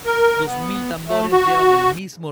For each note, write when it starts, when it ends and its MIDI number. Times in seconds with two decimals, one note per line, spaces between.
0.05 0.46 70
0.46 0.90 59
1.08 1.26 57
1.32 1.91 66